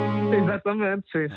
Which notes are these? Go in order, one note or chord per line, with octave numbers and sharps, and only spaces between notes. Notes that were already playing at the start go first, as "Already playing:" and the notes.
Already playing: A2 G#3 C#4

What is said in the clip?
Exatamente, sim, é.